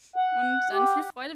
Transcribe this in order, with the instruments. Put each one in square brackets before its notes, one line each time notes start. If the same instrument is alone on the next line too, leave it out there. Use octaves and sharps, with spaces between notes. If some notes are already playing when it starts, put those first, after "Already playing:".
[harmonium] F#5
G4